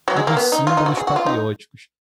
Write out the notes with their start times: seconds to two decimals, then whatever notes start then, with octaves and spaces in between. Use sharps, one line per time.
0.08 F#3
0.16 G#3
0.27 A#3
0.37 B3
0.52 D#4
0.67 F4
0.77 D#4
0.86 F#4
0.97 G#4
1.07 F#4
1.16 F4
1.26 D#4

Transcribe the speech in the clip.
e dos símbolos patrióticos.